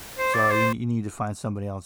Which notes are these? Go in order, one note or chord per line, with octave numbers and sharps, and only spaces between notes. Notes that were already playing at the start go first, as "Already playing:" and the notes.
C5
D5
C5